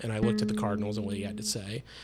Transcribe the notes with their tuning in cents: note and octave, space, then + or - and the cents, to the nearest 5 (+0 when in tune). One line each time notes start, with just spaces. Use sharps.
G#3 +35